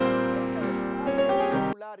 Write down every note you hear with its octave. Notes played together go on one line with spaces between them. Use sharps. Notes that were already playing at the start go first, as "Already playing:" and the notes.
Already playing: A#2 G3 A#3 C4 A#4 C5
A#2 G3
C#4 C#5
C#4 C#5
G4 G5
G#4 G#5
C3 D#3 G3 G4 G5